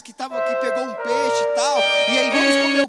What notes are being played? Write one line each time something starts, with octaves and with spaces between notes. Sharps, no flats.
C5 E5
A#4 D5
A#4 D#5 G5
C#4 C#5